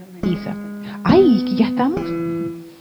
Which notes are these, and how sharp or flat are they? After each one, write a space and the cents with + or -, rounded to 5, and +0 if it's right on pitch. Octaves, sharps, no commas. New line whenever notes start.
G#3 -25
B3 +25
E3 +30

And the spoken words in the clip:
Isa. Ay, ya estamos.